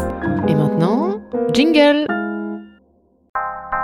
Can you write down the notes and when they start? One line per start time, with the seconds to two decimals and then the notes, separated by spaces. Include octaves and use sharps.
0.22 F#1 G2 E4 G#6
0.42 G3 G#3 B3
1.33 A#3 B3
2.08 G#3 E4 F5 F6 A6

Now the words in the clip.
Et maintenant, jingle